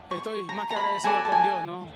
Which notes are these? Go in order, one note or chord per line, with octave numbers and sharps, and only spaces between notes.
C#6
A#5
A#5
B5
F#4 A4 D5 G#5
A5
G#5